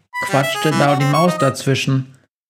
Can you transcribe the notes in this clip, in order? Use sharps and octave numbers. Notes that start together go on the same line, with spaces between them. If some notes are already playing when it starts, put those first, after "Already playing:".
B5
G3
E5
G#4
E3
F#4
C4
C#6
D#4
D#5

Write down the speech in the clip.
quatschte da die Maus dazwischen.